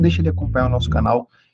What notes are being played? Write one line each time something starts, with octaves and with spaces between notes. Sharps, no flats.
F2
A1
A#1 E2 A#2
E1 D#2 C4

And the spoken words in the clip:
deixe de acompanhar o nosso canal,